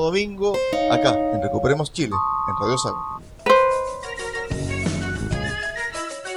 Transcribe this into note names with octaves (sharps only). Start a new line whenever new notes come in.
C5
D#4 C#5 F5
A5 C6 C#6 D#6
B4 C5